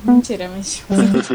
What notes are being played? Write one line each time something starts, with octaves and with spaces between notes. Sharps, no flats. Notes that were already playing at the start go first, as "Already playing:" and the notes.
B3
G3